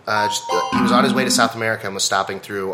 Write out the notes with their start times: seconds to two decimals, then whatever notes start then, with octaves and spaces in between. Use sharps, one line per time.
0.16 A#5
0.49 C5 G5 B5 C6 F7
0.72 G3 G#3 B3 C4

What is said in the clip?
Uh, just, uh, he was on his way to South America and was stopping through